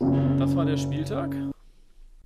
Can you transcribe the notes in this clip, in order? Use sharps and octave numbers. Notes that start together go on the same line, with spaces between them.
F#1 F#2 C#3